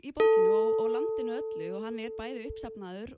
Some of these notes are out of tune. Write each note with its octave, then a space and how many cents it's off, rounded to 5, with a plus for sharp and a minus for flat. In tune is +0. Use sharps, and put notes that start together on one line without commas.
A4 +10